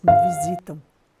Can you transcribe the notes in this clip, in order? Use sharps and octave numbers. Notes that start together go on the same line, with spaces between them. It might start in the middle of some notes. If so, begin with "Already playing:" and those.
F5